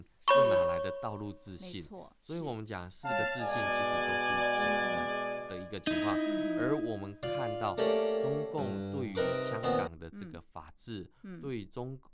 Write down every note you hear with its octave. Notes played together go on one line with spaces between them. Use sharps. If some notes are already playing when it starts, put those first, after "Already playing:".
C#5 B5 C#6
C#5 F5 A5
B2 G#3 D5 G#5
D#4 E4
F4 D5 F5
A3 A#3 C#4 G4 D5
G2
C3 D#4 A#4 B4 D6
A#2 D#3 B3 C4